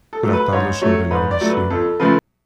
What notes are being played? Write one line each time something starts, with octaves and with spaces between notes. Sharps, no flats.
A4
F#3 A3
B4
G#2 C#5
F#3 A3 C#5
G#2 B4
D5
F#3 A3
B4
F2 A4
C#3 F3 A3 B4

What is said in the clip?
tratado sobre la oración.